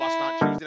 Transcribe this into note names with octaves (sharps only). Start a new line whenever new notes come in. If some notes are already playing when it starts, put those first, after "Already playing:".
Already playing: E4
D3 G3 A#3 D#4